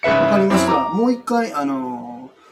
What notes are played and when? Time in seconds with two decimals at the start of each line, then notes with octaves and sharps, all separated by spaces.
0.03 G#2 C#3 B4 E5 C#7
0.50 F#2 C4 E4
0.68 A#5 D6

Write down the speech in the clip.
わかりました。もう一回、あの